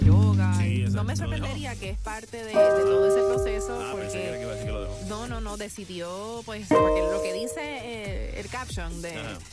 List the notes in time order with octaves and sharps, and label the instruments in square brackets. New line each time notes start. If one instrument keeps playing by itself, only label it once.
[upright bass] G2 B3
[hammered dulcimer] G4 D#5
[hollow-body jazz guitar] D#4 A#4 C5